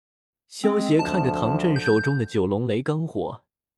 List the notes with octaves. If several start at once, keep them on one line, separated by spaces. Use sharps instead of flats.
G#3 C4
D2 F3 A5
G6